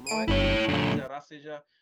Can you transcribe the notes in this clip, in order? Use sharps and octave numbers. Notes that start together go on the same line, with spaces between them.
A3 D7 D#7
G1 G2 E4 C#5
F#2 A#2 D3